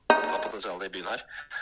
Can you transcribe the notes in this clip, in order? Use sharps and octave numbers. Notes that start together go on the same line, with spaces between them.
D#4